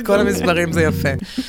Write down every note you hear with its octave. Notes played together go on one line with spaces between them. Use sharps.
F2 F3 B3 D4 F#4 A#4
F#2 D3 F3 B3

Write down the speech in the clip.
את כל המספרים זה יפה.